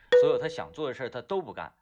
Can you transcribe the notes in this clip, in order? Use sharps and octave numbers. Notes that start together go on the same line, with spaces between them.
B4